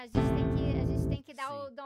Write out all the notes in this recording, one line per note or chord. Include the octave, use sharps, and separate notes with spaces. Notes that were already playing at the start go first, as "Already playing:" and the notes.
D#1 A1 C3 A3